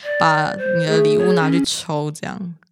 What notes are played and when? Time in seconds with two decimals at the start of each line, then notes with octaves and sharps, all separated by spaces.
0.03 D5
0.58 C5
0.88 A3 G#4
1.18 C#5
1.40 C#4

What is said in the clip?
把你的礼物拿去抽，这样。